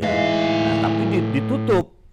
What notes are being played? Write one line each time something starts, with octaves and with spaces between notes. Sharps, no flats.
A2 E3 G#3 D#4 F5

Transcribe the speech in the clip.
kan. Nah tapi di- ditutup.